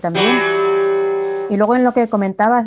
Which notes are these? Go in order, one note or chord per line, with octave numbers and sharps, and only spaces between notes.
E3 F#3 G3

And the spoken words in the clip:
también. Y luego en lo que comentabas